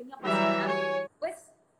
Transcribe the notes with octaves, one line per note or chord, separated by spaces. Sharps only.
E3 F#3 G3 E5 A#5
C#5 G#5